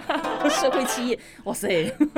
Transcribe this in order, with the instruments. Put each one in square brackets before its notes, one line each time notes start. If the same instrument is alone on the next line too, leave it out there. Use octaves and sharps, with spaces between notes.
[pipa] E4
E3 A3 C4 D#4 F4
E4 F#4
F4 G4
F#4 G#4
G#4
G4 A4